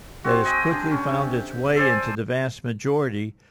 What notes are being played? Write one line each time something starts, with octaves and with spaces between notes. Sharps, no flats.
C4 F#4
G#4 D#5 G5
D3 G4
C#4
C3
A4 C5 D5 G#5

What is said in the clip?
that has quickly found its way into the vast majority